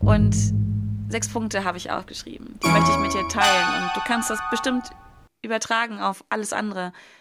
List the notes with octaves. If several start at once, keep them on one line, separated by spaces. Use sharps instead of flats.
A1 G#2
E2 C#4 E4 C#6 D7
F#5 G5 A5 C#6 D#6 F#6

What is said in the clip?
Und sechs Punkte habe ich aufgeschrieben. Die möchte ich mit dir teilen. Und du kannst das bestimmt übertragen auf alles andere,